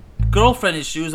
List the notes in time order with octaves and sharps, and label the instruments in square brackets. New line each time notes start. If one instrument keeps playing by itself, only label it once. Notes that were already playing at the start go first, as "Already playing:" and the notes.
[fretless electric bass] A1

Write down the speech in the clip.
girlfriend issues.